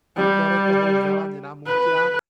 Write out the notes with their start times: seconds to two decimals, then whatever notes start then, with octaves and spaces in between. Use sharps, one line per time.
0.16 G3
1.66 B4